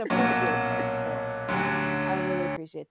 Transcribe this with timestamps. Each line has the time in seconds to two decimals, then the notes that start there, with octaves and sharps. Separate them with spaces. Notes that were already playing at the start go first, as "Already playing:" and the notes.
0.10 B1 A#2 F#3 C#4 F#4
1.48 D2 D3 F#3 C#4 G4